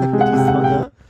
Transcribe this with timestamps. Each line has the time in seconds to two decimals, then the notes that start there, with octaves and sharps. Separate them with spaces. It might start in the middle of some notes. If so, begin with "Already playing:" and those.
Already playing: C3 G5
0.13 G#3
0.21 F#5
0.33 C3 G5
0.48 F#5
0.54 C3
0.64 G5